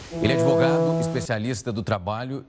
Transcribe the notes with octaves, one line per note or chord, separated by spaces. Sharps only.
E3